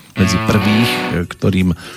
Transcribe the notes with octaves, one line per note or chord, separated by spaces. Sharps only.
A2
F#3 B3 D4 F#4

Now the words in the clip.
medzi prvých, ktorým